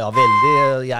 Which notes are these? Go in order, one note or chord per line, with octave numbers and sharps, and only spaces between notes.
C6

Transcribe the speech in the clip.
ja, veldig. Jeg